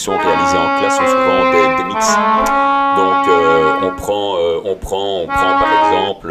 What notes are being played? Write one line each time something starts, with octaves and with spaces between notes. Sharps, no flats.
G#4
D#4
C#4
C4
A3
G#3
A3
C4
C#4
C#4
C#4
D#4
G#4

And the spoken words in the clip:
sont réalisés en classe sont souvent des, des mix. Donc euh, on, prend, euh, on, prend, on prend par exemple,